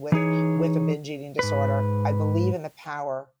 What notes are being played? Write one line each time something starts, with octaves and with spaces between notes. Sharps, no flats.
E3 D#4 G#4 C#5
G#2 B4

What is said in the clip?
with, with a binge eating disorder. I believe in the power